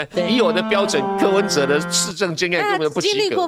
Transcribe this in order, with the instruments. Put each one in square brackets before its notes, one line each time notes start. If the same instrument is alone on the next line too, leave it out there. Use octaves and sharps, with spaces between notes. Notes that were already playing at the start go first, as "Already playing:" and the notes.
[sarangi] A3
G3
F3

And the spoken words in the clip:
以我的标准，柯文哲的市政经验根那本不及经历过。